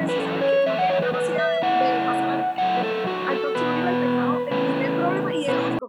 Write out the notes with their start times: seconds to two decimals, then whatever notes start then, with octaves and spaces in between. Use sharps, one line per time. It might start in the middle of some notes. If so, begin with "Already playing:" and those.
Already playing: F#2 E3 C#4 E4
0.09 B4
0.18 A4
0.41 C#5
0.66 F#2 E3 A3 E5
0.79 F#5
0.90 C#5
1.02 B4
1.14 B4
1.38 E5
1.62 C#3 A3 E4 F#5
2.58 A2 F#3 A3 F#5
2.77 B4
2.83 A4
3.07 F#4
3.31 A4
3.55 E2 B2 B3 B4
4.51 C#3 E3 A3 C#4 B4
5.48 B2 A3 C#4 E4 B4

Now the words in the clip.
decir, ¿sabes qué? Tú no tienes la capacidad de, pasar al, al, próximo nivel, me trajo el primer problema y el único